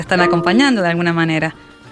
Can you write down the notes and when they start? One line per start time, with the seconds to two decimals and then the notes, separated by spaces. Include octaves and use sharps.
0.18 F4 A4 A#4 C5 E5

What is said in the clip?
están acompañando de alguna manera.